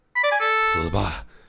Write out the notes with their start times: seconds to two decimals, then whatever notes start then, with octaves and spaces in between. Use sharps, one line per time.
0.15 B5
0.23 D5
0.32 G#5
0.40 A4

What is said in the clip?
：“死吧，